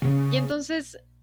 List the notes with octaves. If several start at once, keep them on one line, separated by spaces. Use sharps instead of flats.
C#3